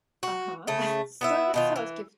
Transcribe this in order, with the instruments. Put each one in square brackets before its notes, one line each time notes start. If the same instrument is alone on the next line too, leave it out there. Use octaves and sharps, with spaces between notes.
[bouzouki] F#4
C#3 A3
B3 E4 E5
B2 D#3 F4
E3